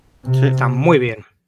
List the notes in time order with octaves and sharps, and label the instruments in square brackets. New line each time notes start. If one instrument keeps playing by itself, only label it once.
[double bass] C3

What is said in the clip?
Sí. Está muy bien.